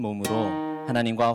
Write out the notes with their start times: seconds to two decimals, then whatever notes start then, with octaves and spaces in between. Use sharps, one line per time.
0.25 D#3 D#4